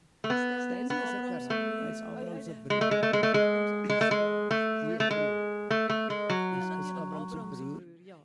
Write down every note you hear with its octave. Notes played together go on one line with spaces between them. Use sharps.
A3
B3
B3
A3
G#3
A3
G#3
A3
G#3
A3
G#3
G#3
A3
G#3
A3
A3
G#3
A3
A3
G#3
F#3